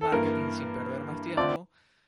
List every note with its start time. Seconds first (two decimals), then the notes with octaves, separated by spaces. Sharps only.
0.01 A4
0.12 G2 E3 A#3 A#4
1.37 D3 A3 C4 F4 D5